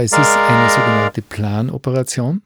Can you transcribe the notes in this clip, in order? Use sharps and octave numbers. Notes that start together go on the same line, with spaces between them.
G#3 A#4 D5 F5 A#5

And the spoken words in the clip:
es ist eine sogenannte Planoperation.